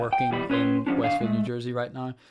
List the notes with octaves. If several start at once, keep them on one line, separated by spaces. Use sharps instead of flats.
G5
E2 E3 G3 D5 B5
C#4 B4 C#5 C6
F3 C#4 D4
D#3 D4 F5
G#3 A3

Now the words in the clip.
working in Westfield, New Jersey right now.